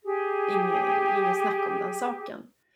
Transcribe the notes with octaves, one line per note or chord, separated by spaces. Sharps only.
G4 G#4